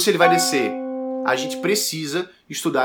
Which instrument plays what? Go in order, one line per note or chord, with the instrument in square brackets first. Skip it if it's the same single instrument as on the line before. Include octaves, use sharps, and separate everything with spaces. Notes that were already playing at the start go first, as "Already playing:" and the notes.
[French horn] C4 [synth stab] F#5 C#6